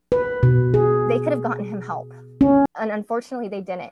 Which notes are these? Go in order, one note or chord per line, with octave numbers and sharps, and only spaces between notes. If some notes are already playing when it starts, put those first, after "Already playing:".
B4
B2
G#4
C#4